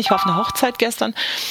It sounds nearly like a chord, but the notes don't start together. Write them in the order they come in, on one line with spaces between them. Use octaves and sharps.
G5 E6 D6 B5